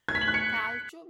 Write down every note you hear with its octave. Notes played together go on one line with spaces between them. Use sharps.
G#6
B6
F#7
F#6
C#7